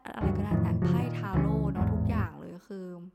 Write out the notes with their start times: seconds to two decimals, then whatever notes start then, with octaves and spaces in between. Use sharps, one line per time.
0.21 D2 G2 D#3 F#3
0.51 F2 A2 D#3 E3
0.82 F#2 C#3 F3 F#3
0.98 A#2 D#3
1.33 C#2 E3 G#3 C#4
1.76 A1 E2 G#2